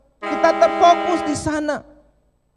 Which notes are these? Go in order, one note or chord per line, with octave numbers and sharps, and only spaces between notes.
G3 G#3 E4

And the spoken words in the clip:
Kita terfokus di sana.